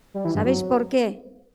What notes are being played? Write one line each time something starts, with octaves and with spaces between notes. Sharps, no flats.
G3
E3
G2
F#3